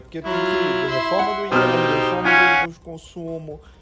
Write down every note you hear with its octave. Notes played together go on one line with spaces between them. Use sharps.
F#3 E4 F4
E5 C6
F#5
B2 D#4 G4 C5 F6
C#4 F4 F5 F#5 G#5